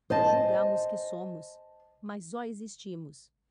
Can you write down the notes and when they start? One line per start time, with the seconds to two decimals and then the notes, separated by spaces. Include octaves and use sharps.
0.10 C5 D#5 G#5 A5